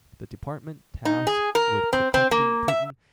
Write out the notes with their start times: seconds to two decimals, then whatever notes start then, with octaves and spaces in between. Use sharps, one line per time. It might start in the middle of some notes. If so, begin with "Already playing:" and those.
1.05 D#4
1.27 G#4
1.55 A#4
1.93 C4
2.14 C4
2.31 A#3
2.68 E5